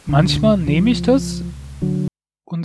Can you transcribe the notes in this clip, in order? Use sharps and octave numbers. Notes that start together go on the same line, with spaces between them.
C#2 B2 D3
F3
D3 F#3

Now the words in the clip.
manchmal nehme ich das und